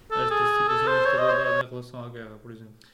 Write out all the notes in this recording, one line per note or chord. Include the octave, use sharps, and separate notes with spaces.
A4
G#4
A4
C5
C#5
D#5
C5
C#5
C#5